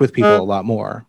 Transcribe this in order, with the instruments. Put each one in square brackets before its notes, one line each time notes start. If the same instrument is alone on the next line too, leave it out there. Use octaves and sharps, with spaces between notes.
[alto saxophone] G#3